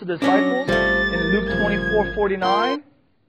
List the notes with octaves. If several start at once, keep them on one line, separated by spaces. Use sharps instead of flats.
F#3 C#4 D4 A#6
G#1 G3 A3 C4 F4 C5 A6
A#4
A#2 C#3 F3 G#6
F4 A#4 G5 C6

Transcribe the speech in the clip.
the disciples in Luke 24 49,